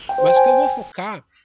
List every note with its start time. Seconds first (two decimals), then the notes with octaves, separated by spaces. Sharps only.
0.09 G5
0.18 C5
0.27 G5
0.36 G#5